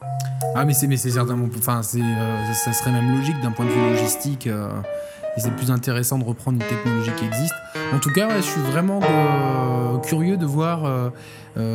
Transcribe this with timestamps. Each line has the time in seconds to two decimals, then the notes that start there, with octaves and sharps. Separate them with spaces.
0.02 C3 F5
0.41 A#4 E5 F#5
1.10 B2 F#4 D6
2.00 A#4 G#5
3.59 D4 D#4 F#4
4.84 D5
5.23 D#5
5.44 G#1
6.60 G#3
6.86 A#4
7.08 E3
7.32 E5
7.51 F6
7.75 D#3
7.93 D#6
8.09 A#6
8.30 D3
8.47 G4
8.65 E4
9.01 A2 D#3 A#4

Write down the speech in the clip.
Ah, mais c'est certainement. Enfin, c'est ça, serait même logique d'un point de vue logistique. et c'est plus intéressant de reprendre une technologie qui existe. En tout cas, je suis vraiment curieux de voir